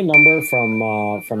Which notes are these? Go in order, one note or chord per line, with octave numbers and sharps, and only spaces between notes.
D7